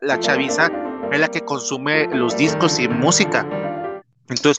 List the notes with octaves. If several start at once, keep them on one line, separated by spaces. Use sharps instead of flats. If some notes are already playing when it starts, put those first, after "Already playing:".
F3 A3
G3 A#3
A3 C4
A#3 D4
D#4 G4
D4 F4
A3 C4
A3
G3 A#3
F3 A3
F3 A3
G3 A#3
A3
D#3 G3
D3 F3
D3
C3 D#3
D#3 G3
D3 F3
D3 F3
D#3 G3
D4 F4
F4
G4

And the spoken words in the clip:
la chaviza es la que consume los discos y música. Entonces,